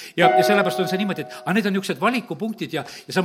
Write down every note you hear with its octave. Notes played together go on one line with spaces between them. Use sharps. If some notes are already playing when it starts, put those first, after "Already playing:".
F#4 D#5 F5 F#5